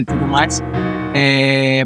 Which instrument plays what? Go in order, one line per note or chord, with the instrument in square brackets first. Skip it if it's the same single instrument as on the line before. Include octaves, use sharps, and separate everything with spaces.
[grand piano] E1 D#2 D#3 F#3 A#3
A#2 F#3 A#3 D#4 F#4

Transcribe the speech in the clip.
e tudo mais. É,